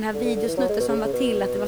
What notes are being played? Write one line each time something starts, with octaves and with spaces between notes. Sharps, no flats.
D3
D3
D3
E3
F#3
G#3
B2
C#3
D3
C#3
B2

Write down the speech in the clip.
den här videosnutten som var till. Att det var